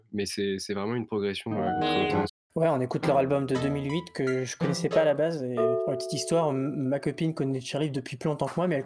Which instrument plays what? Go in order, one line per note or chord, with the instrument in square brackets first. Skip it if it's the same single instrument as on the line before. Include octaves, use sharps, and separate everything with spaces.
[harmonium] D#3 F#3 A#3 [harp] D#4
[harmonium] E2 D#3 [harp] F#5
[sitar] G#3
[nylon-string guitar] G2 E3 F3 [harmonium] D4 G4
[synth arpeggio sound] E2 D#3 F3 C4 E4 G4
E2 A4 D#5 B5 G#6
B5
F6 B6 C7
E3 F3 G4 B4
G#4 A4 B4 C#5 D#5
[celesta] F#4 E5 [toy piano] A4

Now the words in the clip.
Mais c'est vraiment une progression très intéressante. Ouais, on écoute leur album de 2008 que je connaissais pas à la base. Et la petite histoire, ma copine connaît Chairlift depuis plus longtemps que moi, mais elle